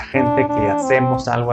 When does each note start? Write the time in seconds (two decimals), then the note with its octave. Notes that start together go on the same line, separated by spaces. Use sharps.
0.15 D4
0.49 D4
0.83 C4